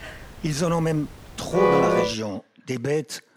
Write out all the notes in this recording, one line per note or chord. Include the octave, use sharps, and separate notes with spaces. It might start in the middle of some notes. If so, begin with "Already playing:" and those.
F3 G#3 F#4 B4 D5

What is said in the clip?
Ils en ont même trop dans la région, des bêtes